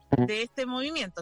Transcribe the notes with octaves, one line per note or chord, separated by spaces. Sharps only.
C#3
B2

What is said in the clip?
de este movimiento.